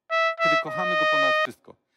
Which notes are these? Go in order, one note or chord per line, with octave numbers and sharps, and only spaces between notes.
E5
E5
D#5